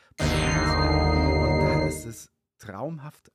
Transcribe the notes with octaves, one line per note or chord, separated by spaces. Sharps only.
G1 D#2 D3 D#4 C7